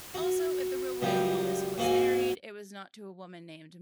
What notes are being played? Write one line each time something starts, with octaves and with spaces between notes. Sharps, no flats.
F#4
C#2 F#2 F3 G3
G#2 A#3 F#4 G#5